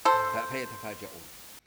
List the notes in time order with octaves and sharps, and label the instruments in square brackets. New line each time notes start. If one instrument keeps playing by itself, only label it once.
[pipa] A4 C5